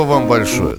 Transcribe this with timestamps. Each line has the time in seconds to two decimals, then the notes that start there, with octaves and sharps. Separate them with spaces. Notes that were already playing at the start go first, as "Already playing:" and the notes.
0.12 C4 D#4
0.52 B2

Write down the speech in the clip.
вам большое.